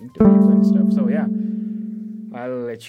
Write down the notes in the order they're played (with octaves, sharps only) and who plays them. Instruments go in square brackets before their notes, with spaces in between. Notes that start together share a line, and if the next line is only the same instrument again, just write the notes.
[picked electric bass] G3 A3